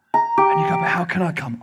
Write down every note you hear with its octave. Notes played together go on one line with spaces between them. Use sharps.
A#5
G4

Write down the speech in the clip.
And you go, But how can I come?